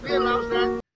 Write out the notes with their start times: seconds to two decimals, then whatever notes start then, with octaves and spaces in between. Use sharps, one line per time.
0.08 A#3 F#4
0.30 A#4
0.51 A#3 F#4